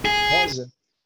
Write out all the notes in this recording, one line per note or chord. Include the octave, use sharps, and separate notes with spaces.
G#4